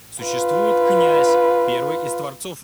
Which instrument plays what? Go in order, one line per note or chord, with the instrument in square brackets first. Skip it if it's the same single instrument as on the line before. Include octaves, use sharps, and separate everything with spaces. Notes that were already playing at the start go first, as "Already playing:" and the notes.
[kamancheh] F4 B4